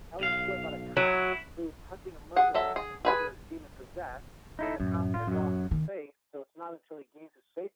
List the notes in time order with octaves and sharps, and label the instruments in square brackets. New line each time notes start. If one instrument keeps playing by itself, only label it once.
[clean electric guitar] B1 F5
[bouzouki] F#3 [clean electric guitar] E4
[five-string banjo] G#4 F#5
F#3 A4 E5
G#4
G#4 B4 G#5
[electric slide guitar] D#4 E4 A4
[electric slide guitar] F#2 [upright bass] A2
[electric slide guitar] F4
F#2 F#3
[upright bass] D#3